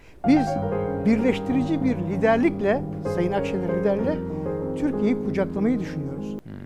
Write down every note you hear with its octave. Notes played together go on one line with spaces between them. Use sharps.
G#1 F5
G5
C#5 F5
G2
A#4
G#4 C5
C#4
G3 A#4
G#1
G2
C#4
G3
G#1
G2 G#4 C5
C#4 A#4 C#5
G3 G#4 C5
F2 A#4
D#3
G#4 C5
C4
G#3 G#4
F2
D#3
C4
G#3